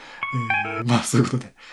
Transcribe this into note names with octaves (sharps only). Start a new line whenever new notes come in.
C#6
G5 G#5
E4 A4 A#4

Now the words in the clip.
えー、まあそういうことで、